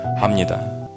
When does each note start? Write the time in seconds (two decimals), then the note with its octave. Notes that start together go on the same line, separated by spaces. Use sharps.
0.04 B2 F#5
0.25 E5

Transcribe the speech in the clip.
합니다